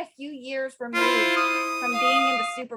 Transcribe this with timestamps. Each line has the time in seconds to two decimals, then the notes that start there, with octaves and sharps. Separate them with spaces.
0.94 E4 F4 C5
1.37 D#6
1.92 F5